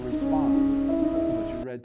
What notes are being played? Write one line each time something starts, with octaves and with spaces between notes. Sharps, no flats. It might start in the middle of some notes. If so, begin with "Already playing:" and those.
Already playing: D#4
D#4
C#4
C#4
D#4
E4
D#4
E4